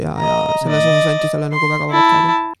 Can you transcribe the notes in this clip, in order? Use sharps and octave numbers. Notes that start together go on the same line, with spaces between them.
D#5 A#5
D5 D#5
C6
E4 A5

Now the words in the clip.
ja, ja selles mm -hmm. osas anti talle nagu väga vabad käed, jah.